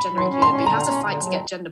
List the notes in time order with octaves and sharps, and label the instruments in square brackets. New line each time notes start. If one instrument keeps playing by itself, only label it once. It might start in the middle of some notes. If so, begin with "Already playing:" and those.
Already playing: [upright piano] B5
[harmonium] F#3
[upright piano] C6
[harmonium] C#4
[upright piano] C6
[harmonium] C#4
[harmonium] D3 [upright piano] A#5
[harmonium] C#4
D3
F#3